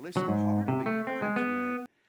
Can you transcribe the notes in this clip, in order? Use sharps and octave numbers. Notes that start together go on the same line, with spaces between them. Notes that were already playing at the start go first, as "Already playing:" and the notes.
F#3
G#2
C3
A3
C4
G#3
B3